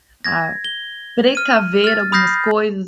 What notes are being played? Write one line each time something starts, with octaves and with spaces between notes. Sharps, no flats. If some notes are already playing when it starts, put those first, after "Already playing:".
G#6 A#6
G7
F6 D#7
F6 A6
B5 D#6 F6 G6 A#6 C7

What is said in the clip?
a precaver algumas coisas.